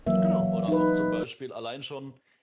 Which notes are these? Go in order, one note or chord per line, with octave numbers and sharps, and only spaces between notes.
E3 F#3 A#3 E5
D#4 B4